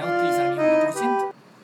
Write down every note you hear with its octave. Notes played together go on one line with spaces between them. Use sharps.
F4 D5 C6 F6
D#4 E4 D#5
G4 B4